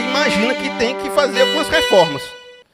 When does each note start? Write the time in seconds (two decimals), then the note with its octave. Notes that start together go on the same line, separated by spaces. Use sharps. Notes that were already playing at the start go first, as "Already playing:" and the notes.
Already playing: G3 D4
0.56 G3
1.34 B4
1.73 B4